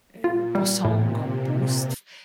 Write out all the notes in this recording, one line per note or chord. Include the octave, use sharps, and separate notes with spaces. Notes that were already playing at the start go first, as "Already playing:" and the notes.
A#2 F4
A#2 G3
A2 C3